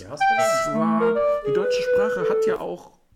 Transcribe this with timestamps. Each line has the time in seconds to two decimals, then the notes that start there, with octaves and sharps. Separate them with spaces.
0.21 G5
0.38 E5
0.74 A3
1.00 A#4
1.16 D5
1.44 G#4
1.63 B4
1.87 B4
2.19 A4